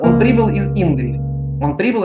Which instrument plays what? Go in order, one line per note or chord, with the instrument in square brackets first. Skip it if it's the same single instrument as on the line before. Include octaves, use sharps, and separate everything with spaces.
[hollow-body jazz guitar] C#2 A#3